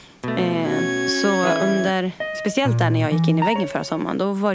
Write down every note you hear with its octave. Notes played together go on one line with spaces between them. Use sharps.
B2 A3
C#4 F#4 G#6
E3 G#4 B4 E5
D#5
A#2
E3
A#5
C#5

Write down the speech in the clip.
Eh, så under, speciellt där när jag gick in i väggen förra sommaren, då var